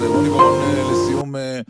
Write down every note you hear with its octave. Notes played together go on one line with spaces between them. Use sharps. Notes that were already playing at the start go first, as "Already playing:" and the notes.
Already playing: G2 F3 A#4 A#5
G2
F3 C5 C6
G2
F3